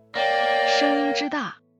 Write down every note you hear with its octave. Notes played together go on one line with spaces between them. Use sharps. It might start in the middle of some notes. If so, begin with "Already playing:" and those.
A#3 C#5 D5 G5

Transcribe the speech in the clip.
声音之大，